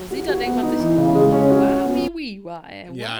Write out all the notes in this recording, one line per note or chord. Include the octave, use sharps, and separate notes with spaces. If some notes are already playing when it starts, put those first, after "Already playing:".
F#4
F#4
B3
D#4
E3
C#3
G#3
C#4
F#4
C#4
B3